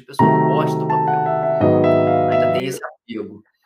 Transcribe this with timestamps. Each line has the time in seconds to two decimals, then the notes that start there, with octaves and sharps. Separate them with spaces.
0.19 C3 D#3 F#3 A3 A#5
0.90 A5
1.08 F#5
1.26 E5
1.43 E5
1.60 G#2 D#3 F#3 B3 D#5
1.84 E5
2.07 F5
2.32 E5